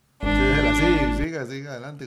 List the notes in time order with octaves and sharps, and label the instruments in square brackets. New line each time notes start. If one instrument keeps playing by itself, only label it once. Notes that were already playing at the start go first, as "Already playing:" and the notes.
[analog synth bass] G#1 [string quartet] D4